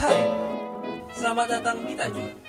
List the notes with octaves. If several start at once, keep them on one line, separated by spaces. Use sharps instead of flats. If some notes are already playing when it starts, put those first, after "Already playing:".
F3 A3 B3 C#5 D5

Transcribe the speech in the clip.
Hai, selamat datang di Tajur,